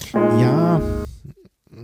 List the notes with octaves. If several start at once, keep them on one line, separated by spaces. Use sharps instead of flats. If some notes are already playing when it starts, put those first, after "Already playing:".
A#2 G#3 D#4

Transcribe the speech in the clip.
Ja,